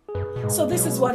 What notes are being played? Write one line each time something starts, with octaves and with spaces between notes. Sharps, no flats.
G#4
F#2 B4
B2
G#2 G#3
B2 F#3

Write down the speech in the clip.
So, this is what